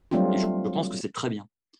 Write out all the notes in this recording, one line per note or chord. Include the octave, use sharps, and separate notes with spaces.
F#3 G3 A3 C4 D4 F4